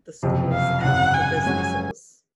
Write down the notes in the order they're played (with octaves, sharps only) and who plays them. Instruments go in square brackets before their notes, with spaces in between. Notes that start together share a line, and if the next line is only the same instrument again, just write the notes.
[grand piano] F#1 F2 C3 F3
[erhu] F5
[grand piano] G#1 F#2 C#3 F#3 [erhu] F#5
[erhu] G#5
[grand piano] F#2 F3 G#3 C#4 F#4 [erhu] G#5